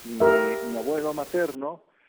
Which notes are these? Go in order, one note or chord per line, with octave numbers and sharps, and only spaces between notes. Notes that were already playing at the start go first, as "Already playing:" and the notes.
G4 A#4 E5